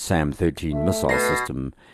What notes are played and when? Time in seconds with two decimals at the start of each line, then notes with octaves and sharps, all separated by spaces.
0.72 A3 E5
1.09 B2 B4 A#6 C7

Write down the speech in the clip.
SAM 13 missile system,